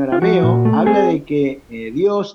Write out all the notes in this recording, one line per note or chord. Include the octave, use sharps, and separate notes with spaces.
F4
F3 F#4
A#2
A3
C4 G#4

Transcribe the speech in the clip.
arameo, habla de que Dios